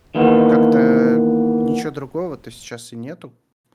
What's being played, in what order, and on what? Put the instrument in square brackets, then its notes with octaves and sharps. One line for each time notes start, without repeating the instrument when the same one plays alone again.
[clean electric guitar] D#3 E3 A#3 B3